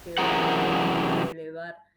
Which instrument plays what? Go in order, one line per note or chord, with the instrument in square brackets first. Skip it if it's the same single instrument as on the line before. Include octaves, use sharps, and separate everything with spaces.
[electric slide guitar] F#2 C3 E3 G#4 A#4 F#5